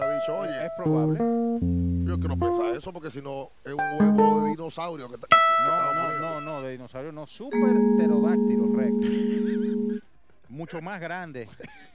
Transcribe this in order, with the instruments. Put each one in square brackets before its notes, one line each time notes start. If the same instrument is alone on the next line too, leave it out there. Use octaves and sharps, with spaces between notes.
[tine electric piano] E5
D#3
A#3
F2
F4
[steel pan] G5
G#3
A4
[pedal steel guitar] E5
[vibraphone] G#3 A#3 G#4